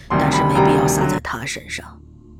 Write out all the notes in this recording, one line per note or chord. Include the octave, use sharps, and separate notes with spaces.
D2 C3 D#3 G3 C6
B5
D2 C3 D#3 G3 A#5
D3 F#3